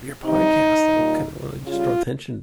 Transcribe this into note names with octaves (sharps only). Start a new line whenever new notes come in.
C3 G3 D#4
A#2 G3
C#3 G3 F4